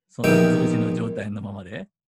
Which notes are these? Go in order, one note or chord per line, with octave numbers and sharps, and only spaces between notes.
A#1 E2 D#3 G4 E5 G5